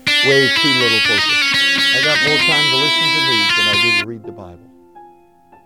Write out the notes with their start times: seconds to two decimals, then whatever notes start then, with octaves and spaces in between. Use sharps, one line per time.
0.08 D4
0.32 C#4
0.56 E4
0.81 C#4
1.05 D4
1.18 D#4
1.29 D4
1.42 C#4
1.54 C#4
1.78 C#4
2.03 D4
2.15 D#4
2.27 D#4
2.39 F4
2.52 E4
3.49 F4
3.74 F4